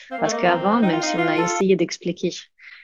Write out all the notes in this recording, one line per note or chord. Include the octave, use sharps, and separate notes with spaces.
C4 F5
A#3
A3
D#5
A#3
C4 A#5
D#4 G5
F4
F5
D#4
F4 F5
A4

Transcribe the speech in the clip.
Parce qu'avant, même si on a essayé d'expliquer